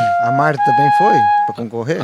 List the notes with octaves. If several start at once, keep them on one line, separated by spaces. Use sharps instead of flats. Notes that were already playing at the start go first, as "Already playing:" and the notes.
Already playing: F5
G#5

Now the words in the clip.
A Marta também foi pra concorrer?